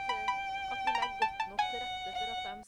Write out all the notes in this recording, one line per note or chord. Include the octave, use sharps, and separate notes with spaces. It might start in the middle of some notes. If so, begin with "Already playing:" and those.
Already playing: G5
B5
B5
A5
A#5
B5
A5
A5
F#5 G#5
F#5